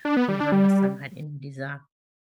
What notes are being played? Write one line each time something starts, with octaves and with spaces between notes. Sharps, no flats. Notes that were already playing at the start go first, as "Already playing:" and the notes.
D4
B3
G3
D4
G3